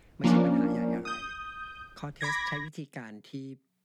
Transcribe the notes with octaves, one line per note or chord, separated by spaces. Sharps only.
F3 A#3 C#4 D4
D#6 G6
B5 D6 G#6 A#6